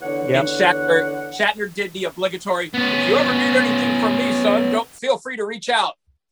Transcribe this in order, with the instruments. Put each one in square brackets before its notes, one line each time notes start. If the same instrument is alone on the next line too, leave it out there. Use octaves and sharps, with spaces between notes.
[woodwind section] E2 D3 C#5 F#5
[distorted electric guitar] B3 C#4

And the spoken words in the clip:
Yep. And Shatner Shatner did the obligatory, if you ever need anything from me, son, don't feel free to reach out.